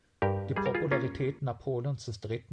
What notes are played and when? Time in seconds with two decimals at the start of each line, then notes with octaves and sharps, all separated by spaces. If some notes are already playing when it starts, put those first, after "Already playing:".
0.22 G2 G4 A#4
0.56 G3 G#4
0.66 A#4
0.75 F4 G#4
0.91 A#3 C#4 F4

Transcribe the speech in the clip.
die Popularität Napoleons III.